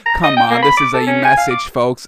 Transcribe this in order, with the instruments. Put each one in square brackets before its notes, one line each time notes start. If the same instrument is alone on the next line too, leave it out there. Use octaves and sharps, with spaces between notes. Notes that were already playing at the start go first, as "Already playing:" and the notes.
[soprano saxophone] A#5
D#5
G5
A#3
B5
D6
A4
C#4
G#5
F5
D6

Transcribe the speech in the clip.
Come on, this is a message, folks.